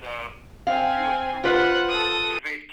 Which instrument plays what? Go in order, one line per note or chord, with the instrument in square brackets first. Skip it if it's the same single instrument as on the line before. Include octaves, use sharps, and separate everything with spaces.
[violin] C4 G#5 [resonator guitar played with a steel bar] F5
[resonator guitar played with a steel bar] F4 B4 [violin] C5 F#5
[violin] A4 D#6